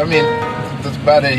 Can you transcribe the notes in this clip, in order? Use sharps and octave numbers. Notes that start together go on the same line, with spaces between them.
B2 A#4
G#3 B3